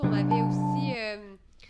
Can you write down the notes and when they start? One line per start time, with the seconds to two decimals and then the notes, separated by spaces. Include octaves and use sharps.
0.03 C3 F#3 D4
0.31 A5